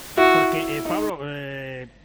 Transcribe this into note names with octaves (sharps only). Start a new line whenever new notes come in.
E4 F#4
D#4